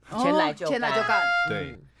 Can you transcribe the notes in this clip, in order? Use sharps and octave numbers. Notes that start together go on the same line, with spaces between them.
E5
G#4
F5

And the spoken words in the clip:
钱来就钱来就干，对。